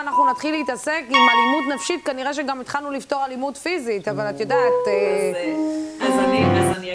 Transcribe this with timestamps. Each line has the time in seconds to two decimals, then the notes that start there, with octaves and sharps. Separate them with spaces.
0.12 B5
1.14 A#5 C#6
4.07 C#3
4.50 B4
4.92 G#4
5.43 D#4
5.99 B3 C4
6.37 G2 C#3 E3 F3 F#4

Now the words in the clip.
אנחנו נתחיל להתעסק עם אלימות נפשית, כנראה שגם התחלנו לפתור אלימות פיזית, אבל את יודעת... אז אני, אז אני